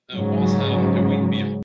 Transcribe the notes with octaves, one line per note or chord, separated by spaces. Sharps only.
G#2 C#3 F#3